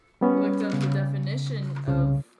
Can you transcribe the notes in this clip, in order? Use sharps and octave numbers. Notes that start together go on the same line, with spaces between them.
G3 B3 C#4
C#3
C2 C#3